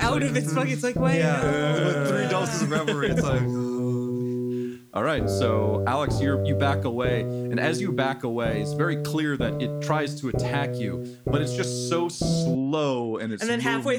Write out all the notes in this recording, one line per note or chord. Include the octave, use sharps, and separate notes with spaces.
D3
E3
D3
E3
D3
B2
G2
A2
G2
B2
D3
D3
B2
B2
E3